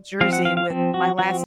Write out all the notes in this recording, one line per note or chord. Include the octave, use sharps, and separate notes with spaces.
F3 C4 F5
F#5
F5
F5
F3 C4
F#4
F3 C4 F#4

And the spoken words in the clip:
jersey with my last